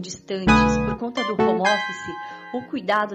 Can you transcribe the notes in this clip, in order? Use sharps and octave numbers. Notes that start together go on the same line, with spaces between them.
B1 D3 A3 B4 G#5 D#6
D5 C6
A3 F#4 A4
G#5 C6 G6 B6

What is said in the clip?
distantes por conta do home office, o cuidado